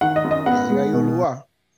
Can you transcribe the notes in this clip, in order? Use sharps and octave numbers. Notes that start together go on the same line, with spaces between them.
D#3 F#5
D#5
F#2
D#5
B3 F#5
G#3
B2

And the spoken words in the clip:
que llega IWA